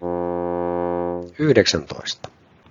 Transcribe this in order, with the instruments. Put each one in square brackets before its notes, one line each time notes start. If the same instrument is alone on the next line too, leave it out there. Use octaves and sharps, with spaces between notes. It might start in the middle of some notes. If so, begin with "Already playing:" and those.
Already playing: [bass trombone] F2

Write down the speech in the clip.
19.